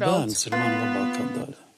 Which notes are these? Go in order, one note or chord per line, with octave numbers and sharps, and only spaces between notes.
B3 F4 B4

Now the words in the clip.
bērns ir mana labākā daļa.